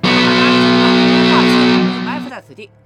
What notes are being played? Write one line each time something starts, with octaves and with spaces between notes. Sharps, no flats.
F#3 B3